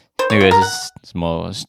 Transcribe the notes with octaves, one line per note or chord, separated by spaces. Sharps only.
C5
C#5
F4
A#4
F#5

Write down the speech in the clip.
那个是什么